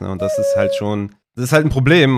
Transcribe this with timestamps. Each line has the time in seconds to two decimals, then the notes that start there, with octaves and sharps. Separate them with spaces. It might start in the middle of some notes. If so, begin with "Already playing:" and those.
0.19 D#5
0.34 C#5